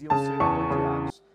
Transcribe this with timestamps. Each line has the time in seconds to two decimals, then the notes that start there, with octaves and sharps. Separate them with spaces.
0.10 C#3 A5
0.40 E2 C#6
0.70 C#3